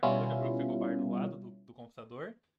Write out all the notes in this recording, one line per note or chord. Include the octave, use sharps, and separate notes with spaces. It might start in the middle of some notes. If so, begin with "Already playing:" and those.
B2 G3 B3 C#4 E4 F4